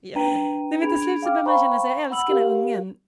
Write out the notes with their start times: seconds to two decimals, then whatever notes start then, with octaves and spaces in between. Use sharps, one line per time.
0.15 D4 B4 G5 A#5 D#7
0.82 D4 G#4 B5 G#6 D7 F7
1.22 F5 G5 G#5 D6 F6
1.45 C5 F5 G5 A#5 B5 C#6
2.11 F#5 B5 E6 F#7
2.28 G4 A#4 F5